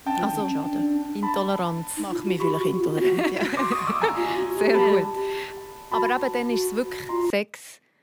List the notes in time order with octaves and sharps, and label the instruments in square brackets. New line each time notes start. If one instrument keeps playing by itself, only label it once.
[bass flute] C#4 [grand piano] G5 A5
[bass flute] C#4
C#4
D4
[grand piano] A5 B5
[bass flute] D#4
F4
F#4
[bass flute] G4 [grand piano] B5 C#6
[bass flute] F#4
F4
F#4
[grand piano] C6 D6
C#6 D#6
D6 E6
G#5 A#5
[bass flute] F4
F#4
G4
[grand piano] A5 B5
[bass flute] F#4 [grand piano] A5 B5
[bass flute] F#4
[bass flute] F4 [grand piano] A#5 C6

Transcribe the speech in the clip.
Würde also, schaden. Intoleranz. Macht mich vielleicht intolerant, ja. Sehr ja. gut. Aber eben dann ist es wirklich Sex